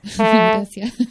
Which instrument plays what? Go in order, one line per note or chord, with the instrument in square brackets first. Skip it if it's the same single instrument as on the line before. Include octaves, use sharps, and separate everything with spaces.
[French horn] A3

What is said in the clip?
Gracias.